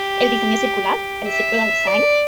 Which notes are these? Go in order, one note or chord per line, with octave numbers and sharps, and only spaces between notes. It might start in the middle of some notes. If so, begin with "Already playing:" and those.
Already playing: G4
E5
D5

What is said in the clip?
el diseño circular, el circular design.